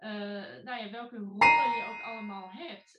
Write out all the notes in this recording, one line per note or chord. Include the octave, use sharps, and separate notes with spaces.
A#5 C7 D#7